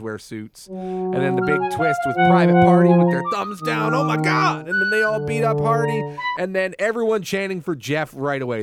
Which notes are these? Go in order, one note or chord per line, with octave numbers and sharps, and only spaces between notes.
F#3
F6
G#5
F5
F5
F3 F#5
F#5
G#5
A#5
D6
D#6
D#3 D#6
F6
D6
F6
F#6
F#6
D3
A#5
B5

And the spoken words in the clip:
wear suits. And then the big twist with Private Party with their thumbs down. Oh my God. And then they all beat up Hardy. And then everyone chanting for Jeff right away.